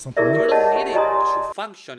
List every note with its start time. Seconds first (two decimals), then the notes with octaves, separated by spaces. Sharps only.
0.17 E4 G4 G#4 A#4 D5 E5
0.51 C#5 D#5 F#5 A5
0.76 G4
0.94 D5 D#5 G#5 A#5 C6 D#6